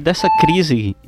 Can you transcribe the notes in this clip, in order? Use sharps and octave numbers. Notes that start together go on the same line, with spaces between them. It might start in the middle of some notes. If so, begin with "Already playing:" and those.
A5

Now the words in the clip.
dessa crise